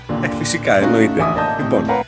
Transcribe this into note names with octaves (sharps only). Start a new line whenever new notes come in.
D#2 A#2 D3
A3 C#4 D#4 F4 F#4
A1 D3 E5 G#5 D6 D#6
A#3 D5 D#5 A5 G6
A2 C3
A#4 B4 C#5 F5 F#5 A#5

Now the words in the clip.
Ε, φυσικά, εννοείται. Λοιπόν,